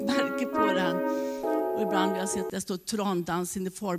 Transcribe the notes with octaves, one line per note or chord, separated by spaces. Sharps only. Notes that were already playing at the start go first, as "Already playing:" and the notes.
Already playing: C4 E4 G#4 C#5
C#4
C4 D#4 E4 G#4 C#5
D#4
D#4 F#4 A4 C5 E5 G#5
D#4
F#4 A4